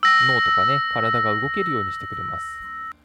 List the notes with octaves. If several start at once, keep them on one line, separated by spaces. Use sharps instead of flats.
E6 A#6